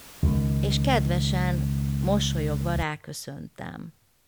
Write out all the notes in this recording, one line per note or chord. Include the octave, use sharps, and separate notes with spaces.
C#2 D#3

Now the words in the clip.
és kedvesen, mosolyogva ráköszöntem.